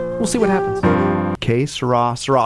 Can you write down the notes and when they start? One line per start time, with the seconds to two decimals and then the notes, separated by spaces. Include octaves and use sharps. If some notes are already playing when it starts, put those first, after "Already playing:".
Already playing: A#1 A#2 C5
0.39 G4
0.83 G2 F3 C4 A#4
0.98 G4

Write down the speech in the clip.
We'll see what happens. Que sera sera.